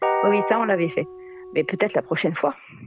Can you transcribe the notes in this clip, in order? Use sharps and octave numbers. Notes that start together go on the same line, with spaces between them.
G4 B4 D#5 F#5 G5 A#5
F#4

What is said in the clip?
Oh oui, ça on l'avait fait. Mais peut-être la prochaine fois.